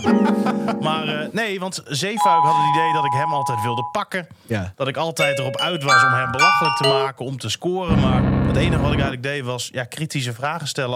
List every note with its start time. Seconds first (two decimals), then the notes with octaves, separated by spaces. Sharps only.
0.04 G3 G#3 A#3 C#4 F4 G#4
2.17 G#5 B5
5.19 C#5 C#7 E7 F7
5.59 F#7
5.88 G5 D6 E6 F6 G6
6.39 G#5 A#5 D6 F#6 D7
6.65 A#5
6.84 G#4 E5 F7 F#7
7.89 F1 C2 G2